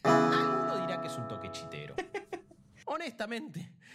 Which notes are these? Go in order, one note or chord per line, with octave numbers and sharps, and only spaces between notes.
C#3 E3 B3 E4